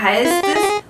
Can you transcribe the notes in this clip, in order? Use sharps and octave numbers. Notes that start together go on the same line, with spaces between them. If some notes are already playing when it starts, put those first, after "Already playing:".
E4
F4
G4
G#4
G4
G#4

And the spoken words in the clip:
heißt es,